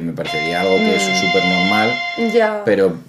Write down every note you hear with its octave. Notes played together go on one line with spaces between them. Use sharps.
F5 C6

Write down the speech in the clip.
me parecería algo que es Mm. súper normal, Ya. pero